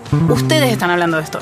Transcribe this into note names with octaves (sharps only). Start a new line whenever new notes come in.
D3
E3
D3
C3